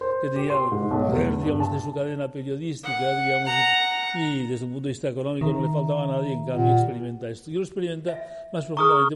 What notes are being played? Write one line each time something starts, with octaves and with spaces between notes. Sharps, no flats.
C5
G4
C6
G#2
B1
E2
G2
A5
F#5
F#5 A#5
D#3 E5 A#5
A#2 G4 F#5
E5
G#4 A#5 C#6 D#6 F6